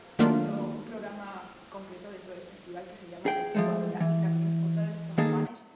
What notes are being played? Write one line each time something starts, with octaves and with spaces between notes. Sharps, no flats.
D#3 F#3 A3 A#3 D4 F4
G#4 G5
F3 G#3 A3
E3
D#3 A#3 D#4 G#4 A4